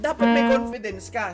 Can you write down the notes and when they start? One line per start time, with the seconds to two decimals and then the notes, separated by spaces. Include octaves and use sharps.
0.20 A#3